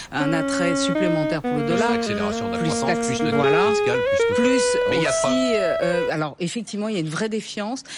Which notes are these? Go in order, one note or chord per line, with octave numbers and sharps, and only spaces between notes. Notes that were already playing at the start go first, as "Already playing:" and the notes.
C#4
D#4
B3
A#3
A#3
A#3
G#3
G#3
A#3
A#3
A#3
G#4
B4
C#5
A#4
B4
E5
C#5
B4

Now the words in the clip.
un attrait supplémentaire pour le Plus dollar. l'accélération de la plus croissance, plus le voilà. fiscal, plus tout ça. Plus Mais il y a aussi, euh, alors effectivement, il y a une vraie défiance.